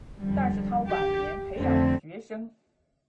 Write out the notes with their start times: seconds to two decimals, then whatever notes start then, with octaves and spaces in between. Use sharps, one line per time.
0.21 F2 D3 G3
0.89 G4
1.58 F2 D3 A3 C4